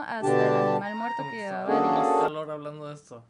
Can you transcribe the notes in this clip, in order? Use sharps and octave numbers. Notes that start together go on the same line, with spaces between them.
B2 D3 D4 G4 A5
A#5
A#3 C#4 D4 F#4 G#4 A4